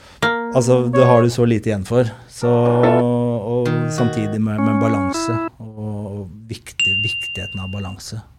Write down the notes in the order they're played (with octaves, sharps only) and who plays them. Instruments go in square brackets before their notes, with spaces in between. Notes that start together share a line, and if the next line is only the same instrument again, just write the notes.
[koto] A#3
[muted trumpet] C#5
[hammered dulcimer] F#3 A4 A#4
E3 F#3 D4
[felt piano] F4 A4 E5
[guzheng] D#3
F#4
[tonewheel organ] C#4
E4
[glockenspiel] F7